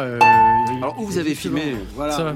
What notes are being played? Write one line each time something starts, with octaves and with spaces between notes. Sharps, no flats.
A5